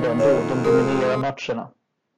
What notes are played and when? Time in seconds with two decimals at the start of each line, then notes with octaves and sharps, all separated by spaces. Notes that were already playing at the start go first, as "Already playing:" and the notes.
Already playing: D#3
0.18 F2 C#5
0.63 G#3 A#4